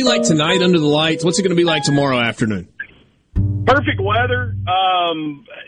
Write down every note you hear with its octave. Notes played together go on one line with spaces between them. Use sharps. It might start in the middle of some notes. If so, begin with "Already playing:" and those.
A#3 D5 D#5
B4
G#5 G#6
A#1 G2